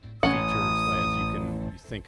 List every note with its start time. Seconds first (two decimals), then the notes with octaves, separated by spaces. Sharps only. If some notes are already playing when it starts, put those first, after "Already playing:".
0.23 A1 A2 C#4 F#5 D#6